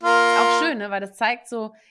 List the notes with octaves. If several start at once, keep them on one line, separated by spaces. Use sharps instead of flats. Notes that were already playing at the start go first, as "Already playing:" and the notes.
A#3 F4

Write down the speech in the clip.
Ist auch schön, ne? weil das zeigt so,